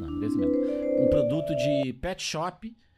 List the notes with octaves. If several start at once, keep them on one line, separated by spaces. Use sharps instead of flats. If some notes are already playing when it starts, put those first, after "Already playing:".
Already playing: E4
D4
C4
B4
C5
D5
C5
C5
D5
E5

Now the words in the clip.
Não, emagrecimento. Um produto de pet shop